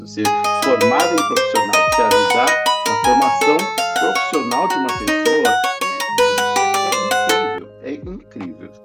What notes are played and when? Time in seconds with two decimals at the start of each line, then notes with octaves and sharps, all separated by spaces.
0.25 G#4
0.44 D#5
0.62 E4
0.81 B4
1.00 F5
1.18 D6
1.36 C5
1.55 A#5
1.73 D#5
1.92 A#5
2.11 B4
2.30 F#5
2.47 D#5
2.66 B5
2.86 A#4
3.04 G#5
3.22 C#5
3.41 A4
3.59 A4
3.78 F5
3.96 F#5
4.15 C#5
4.33 C#5
4.51 A#5
4.70 F#4
4.89 C#5
5.07 D#4
5.25 A#4
5.45 F#5
5.64 C#5
5.81 C#5
6.00 A#5
6.18 B4
6.38 F#5
6.56 G4
6.74 D5
6.92 C5
7.11 F#5
7.29 A4